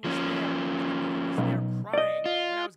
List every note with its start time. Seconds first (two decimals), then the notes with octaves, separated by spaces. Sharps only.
0.04 F3 A#3 C#4
1.38 B1
1.93 D5 D#5
2.26 F4